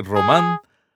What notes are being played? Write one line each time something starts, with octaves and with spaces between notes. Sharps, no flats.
G#4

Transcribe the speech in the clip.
Román